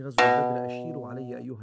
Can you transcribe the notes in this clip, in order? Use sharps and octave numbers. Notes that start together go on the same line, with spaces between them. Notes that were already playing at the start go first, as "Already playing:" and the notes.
B2